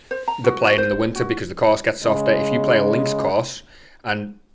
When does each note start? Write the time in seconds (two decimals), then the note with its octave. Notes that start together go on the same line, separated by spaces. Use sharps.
0.11 C5
0.28 A#5
0.44 F#4
0.64 F#4
0.78 C5
1.16 F#4
2.02 C#3 G#3